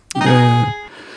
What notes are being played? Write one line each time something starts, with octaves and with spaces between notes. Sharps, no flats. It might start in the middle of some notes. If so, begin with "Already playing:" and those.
G4
D#4
G#4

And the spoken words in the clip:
eh,